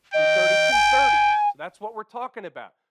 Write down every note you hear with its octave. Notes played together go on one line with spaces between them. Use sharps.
D#5 G5
G#5